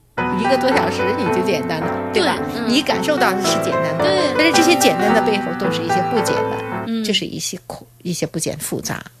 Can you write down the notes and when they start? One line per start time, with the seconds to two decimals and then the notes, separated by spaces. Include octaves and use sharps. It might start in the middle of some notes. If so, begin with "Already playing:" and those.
0.17 E2 B2 F#3 B3 B4
0.44 G4
0.71 G2 F#3 C4 A4
0.99 B4
1.26 B2 A3 C4 A4
1.81 G2 F#3 A3 C4
2.35 E2 D3 A3 C4
2.90 C3 F#3 C4 A4
3.17 F#4
3.44 A2 E3 G3 C4 E4
3.72 C5
3.99 G2 D3 F#3 D5
4.18 C5
4.35 B4
4.53 B2 G3 C4 G4
4.81 G4
4.99 F#4
5.08 B2 F#3 B3 G4
5.63 A2 E3 B3
5.89 G4
6.17 A2 G3 C4 A4
6.27 B4
6.37 A4
6.72 A2 F#3 A3 C4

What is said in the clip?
一个多小时你就简单了，对吧？对嗯你感受到的是简单的，对但是这些简单的背后都是一些不简单，嗯，就是一些苦，一些不简复杂。